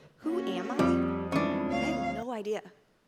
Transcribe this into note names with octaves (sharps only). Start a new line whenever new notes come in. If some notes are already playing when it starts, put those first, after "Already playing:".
A#3 C#4 F#4
F2 G3
E3 G3 G#3 C#4 D4
D2 C#5 F5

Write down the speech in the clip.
who am I? I have no idea.